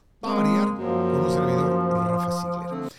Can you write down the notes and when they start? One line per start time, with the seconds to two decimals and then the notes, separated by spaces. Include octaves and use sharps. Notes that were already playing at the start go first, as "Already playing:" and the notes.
0.24 C#3 G#3 A#3 C4
0.79 F#2 F3 A#3
2.71 D3 A3 C4